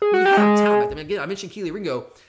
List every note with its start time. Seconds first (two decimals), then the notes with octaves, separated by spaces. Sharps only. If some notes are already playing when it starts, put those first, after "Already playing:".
0.02 G#4
0.14 F#4
0.25 G4
0.37 G#3